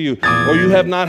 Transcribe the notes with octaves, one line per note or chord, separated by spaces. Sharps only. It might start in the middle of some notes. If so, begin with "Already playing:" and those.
E2 A#2 F3 D6 D#6 G#6 A6